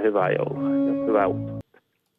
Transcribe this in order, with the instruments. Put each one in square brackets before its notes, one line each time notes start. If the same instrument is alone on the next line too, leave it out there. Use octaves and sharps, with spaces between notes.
[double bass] D3
C#4
A1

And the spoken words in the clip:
Hyvää joulua ja hyvää uutta.